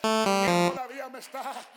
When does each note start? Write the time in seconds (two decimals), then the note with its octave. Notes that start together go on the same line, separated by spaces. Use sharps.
0.04 A3
0.26 G3
0.47 F3